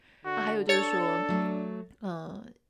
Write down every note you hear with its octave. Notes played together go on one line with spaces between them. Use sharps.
D3 F#4
D4 A4 C#5 A6
F#3 A3